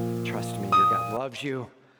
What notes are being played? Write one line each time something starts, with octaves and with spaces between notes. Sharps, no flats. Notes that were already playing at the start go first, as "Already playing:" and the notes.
Already playing: A#2 F3
D#6